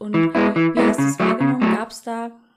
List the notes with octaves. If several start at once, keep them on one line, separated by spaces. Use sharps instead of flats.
E3
G#3 B3 E4
E3
G#3 B3 E4
C#3
F#3 A3
C#3
F#3 A3